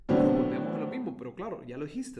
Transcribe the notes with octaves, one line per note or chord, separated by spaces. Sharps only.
A2 D3 F#3 B3 C4 D4